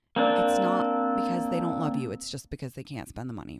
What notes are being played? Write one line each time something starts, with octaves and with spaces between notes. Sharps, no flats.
A#3 C4 D4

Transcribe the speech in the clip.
it's not because they don't love you, it's just because they can't spend the money,